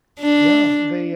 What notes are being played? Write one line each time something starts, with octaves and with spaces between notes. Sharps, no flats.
D4